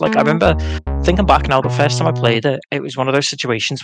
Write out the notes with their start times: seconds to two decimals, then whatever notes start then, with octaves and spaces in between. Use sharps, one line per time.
0.06 A3
0.45 D#2
0.87 C#2
1.64 B2